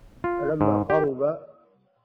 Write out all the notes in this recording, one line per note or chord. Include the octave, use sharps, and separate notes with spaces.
F4
G#2
G4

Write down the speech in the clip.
لما قرب